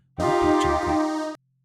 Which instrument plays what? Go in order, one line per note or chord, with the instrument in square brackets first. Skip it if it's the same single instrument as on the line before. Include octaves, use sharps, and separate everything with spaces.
[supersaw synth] D#4 [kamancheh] F4 G4